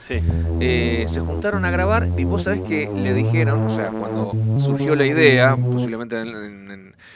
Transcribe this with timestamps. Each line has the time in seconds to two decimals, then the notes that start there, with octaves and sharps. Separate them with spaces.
0.13 E2
1.53 F#2
1.64 F2
1.74 E2
1.86 F2
2.46 F#2
2.65 A2
2.70 G#2
2.93 G2
3.16 A2
3.30 A#2
3.43 A2
4.32 A2
4.56 C#3
4.79 C#3
5.02 C3
5.16 C3
5.25 B2
5.57 B2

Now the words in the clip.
Sí. Eh, se juntaron a grabar y vos sabés que le dijeron, o sea, cuando surgió la idea, posiblemente en, en- en-